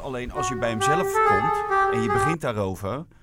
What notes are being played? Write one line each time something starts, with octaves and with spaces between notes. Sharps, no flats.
F#4
G4
A4
G#4
G4
G#4
G4